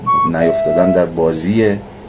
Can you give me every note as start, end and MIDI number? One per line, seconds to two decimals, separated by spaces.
0.07 0.26 85
0.39 0.94 76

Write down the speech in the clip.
نیفتادن در بازی